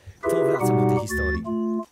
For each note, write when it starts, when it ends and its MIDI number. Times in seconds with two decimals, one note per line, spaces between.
0.24 0.55 64
0.24 0.55 65
0.24 0.55 67
0.24 0.55 68
0.24 0.55 71
0.24 0.55 76
0.61 0.96 47
0.61 0.96 55
0.61 0.96 63
0.61 0.96 66
0.61 0.96 67
0.61 0.96 78
1.10 1.34 38
1.10 1.34 66
1.10 1.34 93
1.46 1.79 57
1.46 1.79 65